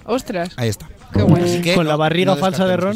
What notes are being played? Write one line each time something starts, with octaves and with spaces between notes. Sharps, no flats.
G2
C#3
G#2
F3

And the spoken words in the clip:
Ostras, Ahí está. qué guay. Así que Con no- la barriga no falsa de Ron.